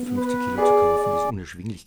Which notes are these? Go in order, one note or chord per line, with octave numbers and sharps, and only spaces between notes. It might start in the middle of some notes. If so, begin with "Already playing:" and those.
Already playing: B3
B4
G#4 D5
D5